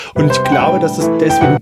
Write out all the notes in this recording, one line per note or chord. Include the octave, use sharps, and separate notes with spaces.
C3 G3 B3 B4
C5
G5
F#5
A2 E3 G3 D4 G5
E3 A3 E4
G5
C3 F#3 B3 F#5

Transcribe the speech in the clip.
Und ich glaube, dass es deswegen